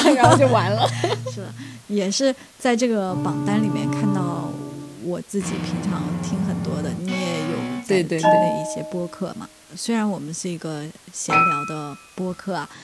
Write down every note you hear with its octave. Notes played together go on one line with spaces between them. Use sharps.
A#2 D3 E3
C#3 D4
F2 D#3
B3 C#5
D#4 D#5 B5
E6 D7 D#7